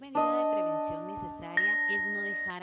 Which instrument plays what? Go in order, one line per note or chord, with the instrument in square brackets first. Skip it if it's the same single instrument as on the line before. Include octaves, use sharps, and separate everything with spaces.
[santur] D4 D#5
[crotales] A#6